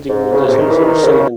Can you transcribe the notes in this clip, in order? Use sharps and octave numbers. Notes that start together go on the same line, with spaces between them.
G#2
C#3
C3
D#3
E3
D#3
C3
C#3